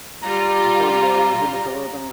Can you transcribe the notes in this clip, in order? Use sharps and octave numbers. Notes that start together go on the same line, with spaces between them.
G3 F4 A#5